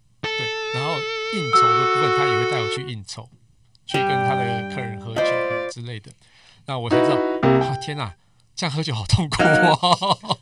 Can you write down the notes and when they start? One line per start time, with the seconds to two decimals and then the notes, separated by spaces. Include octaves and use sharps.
0.24 A4
1.53 F#4 E6
3.94 G2 G3 G5
5.16 F4 C5 D5 D#5 B5
6.91 D#4 E4 F#4 B4
7.43 C2 C3 A#3
7.61 G5
9.39 F#3 A#3 D#4 F5 F#5